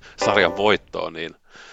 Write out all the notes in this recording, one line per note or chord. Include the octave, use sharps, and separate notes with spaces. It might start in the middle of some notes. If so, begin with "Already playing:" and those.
D4 G4 B4 C5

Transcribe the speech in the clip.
sarjan voittoon, niin